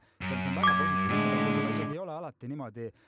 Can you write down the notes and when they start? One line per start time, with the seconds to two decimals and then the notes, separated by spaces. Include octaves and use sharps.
0.21 F#2
0.63 D6 G#6
1.09 A2 D3 G#3